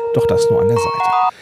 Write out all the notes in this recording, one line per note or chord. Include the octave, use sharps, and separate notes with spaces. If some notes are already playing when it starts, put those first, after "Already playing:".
Already playing: A#4 A#5
A#5 C#6
F#5 A#5
B5 D#6